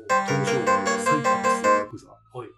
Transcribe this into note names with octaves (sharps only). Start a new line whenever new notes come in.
G3 C5
G2 A#4
A#3 A#4
G2 C5
A#3 C#5
A#3 C5
G3 C5
A#3 C5
G#2 C5